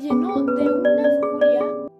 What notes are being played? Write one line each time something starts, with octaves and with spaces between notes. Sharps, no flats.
B3 G#4
G#4
C#4
B4
D4
B4
D5
D5
G#4
D5
G#4